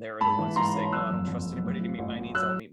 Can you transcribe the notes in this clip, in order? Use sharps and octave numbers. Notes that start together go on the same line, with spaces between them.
G#2 A5 B5
E3
G#2 A#5 C6
C#4
F#1 E6 F#6
F2
F2
F#1
A2
F3
A1
A2
F#3 E6 F#6